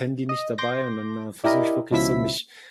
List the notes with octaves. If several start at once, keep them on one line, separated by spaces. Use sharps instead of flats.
D#5
C6 D6 G6 A#6
D4 E4 G4 A#4 D#5
C#2 B2 F3 E4 E5 B6